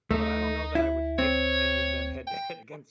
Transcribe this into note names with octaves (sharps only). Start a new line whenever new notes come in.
D2 A3 D#4
E4
C4 C#5
G5